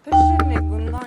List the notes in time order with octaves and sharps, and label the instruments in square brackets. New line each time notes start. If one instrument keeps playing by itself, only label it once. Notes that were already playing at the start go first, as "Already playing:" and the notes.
[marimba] D#2 G5